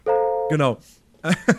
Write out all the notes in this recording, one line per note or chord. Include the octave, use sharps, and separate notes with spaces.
A4 C5 F5 A#5